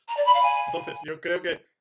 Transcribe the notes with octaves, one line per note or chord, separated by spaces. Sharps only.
A#5
D5
B5
F5
G#5